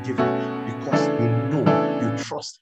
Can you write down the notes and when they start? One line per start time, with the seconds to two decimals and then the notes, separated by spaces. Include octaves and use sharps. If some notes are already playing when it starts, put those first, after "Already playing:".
Already playing: B2 C#4
0.18 B2 A3 C#4 F#4
0.91 C#3 E3 A3 D4 A4
1.66 C#3 E3 A3 D4 A4